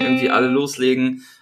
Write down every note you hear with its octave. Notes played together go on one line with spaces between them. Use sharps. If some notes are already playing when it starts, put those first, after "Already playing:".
C4